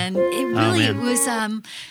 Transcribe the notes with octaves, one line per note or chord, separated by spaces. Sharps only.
F4 C5
C#4
A#4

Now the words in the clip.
and it Oh, really it was um